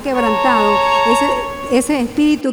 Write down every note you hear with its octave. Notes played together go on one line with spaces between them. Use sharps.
C#5 A5 A#5